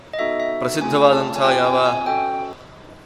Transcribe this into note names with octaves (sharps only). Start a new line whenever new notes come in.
D#5
B3 D#4 F#4 A4 E5
E5
A3 C4 F4 G#4 G#5
A5
G#5
C4 F4 G#4 G5
G#5
G#5
C#4 F#4 A4 G5